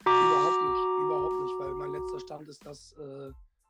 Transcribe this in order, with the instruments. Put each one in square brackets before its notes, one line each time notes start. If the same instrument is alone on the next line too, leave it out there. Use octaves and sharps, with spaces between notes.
[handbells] F#4 A#5 D6